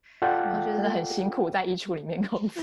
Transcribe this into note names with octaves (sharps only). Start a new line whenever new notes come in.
F4 A4 D5 F#5 G5